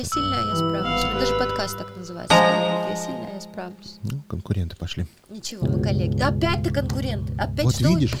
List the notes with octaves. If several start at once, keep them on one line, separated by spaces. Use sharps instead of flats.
B1 G2 E6
E3 G3
G#1 B3 F5
G3 B4
F3 G#3 A#5
C#2 G2 B2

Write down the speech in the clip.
Я сильная, я справлюсь. У меня даже подкаст так называется, скоро выйдет. Я сильная, я справлюсь. Ну, конкуренты пошли. Ничего, мы коллеги. Опять ты конкурент. Опять вот что, видишь?